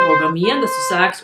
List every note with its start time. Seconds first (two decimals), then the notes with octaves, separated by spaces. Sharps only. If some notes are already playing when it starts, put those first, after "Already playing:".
Already playing: C5
0.42 C5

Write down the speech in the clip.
programmieren, dass du sagst,